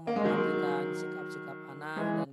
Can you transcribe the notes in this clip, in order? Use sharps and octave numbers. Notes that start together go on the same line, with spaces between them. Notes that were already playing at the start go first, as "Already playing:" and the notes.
A#3
G#3
D#3 F#3
E3 G#3